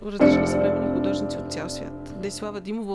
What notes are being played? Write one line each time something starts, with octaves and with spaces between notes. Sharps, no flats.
F1 C4 D4 C#7